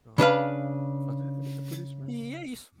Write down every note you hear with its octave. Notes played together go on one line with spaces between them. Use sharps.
C#3 D4 B4 F5